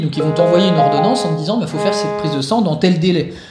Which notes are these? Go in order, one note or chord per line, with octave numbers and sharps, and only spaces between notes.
G#3 A#4
C5
D5
F5
G5
G#3